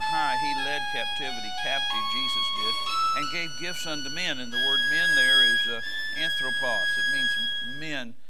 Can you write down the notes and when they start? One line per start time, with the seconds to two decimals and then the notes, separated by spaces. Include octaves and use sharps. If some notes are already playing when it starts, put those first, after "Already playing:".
Already playing: A5
0.58 G#5
1.25 F#5
1.58 G#5
1.91 C#6
2.56 C#6
2.89 E6
3.22 F#6
4.53 G#6
5.84 A6
6.17 G#6